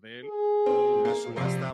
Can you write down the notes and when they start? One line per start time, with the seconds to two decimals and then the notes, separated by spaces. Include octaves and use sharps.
0.24 G#4
0.66 C4
1.05 A#3
1.36 A#1 C3 C7